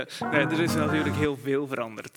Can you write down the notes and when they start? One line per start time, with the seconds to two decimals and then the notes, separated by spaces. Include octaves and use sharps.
0.21 A#3 E4 F#4
0.33 C3 D#3 G3 D#4 A#4 B4
0.50 G#3
0.67 G2 A#3 C5 D#5
0.88 F#3 G3 D4 F4
1.04 G2